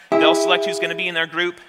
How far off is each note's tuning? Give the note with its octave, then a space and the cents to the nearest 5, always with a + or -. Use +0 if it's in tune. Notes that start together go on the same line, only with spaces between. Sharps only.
E4 +0 G#4 -45 E5 -15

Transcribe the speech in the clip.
They'll select who's going to be in their group.